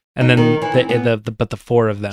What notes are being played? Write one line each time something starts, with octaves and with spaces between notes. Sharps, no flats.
D#4
D#3
E3
C4
B3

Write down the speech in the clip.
and then the the, the but the four of them.